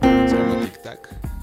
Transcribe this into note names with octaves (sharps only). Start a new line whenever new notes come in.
A#2 C4
A#2